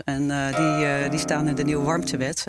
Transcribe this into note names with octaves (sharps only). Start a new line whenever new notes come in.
F3 F#3 D#4
F2 D3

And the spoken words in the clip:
En die, die staan in de nieuwe warmtewet.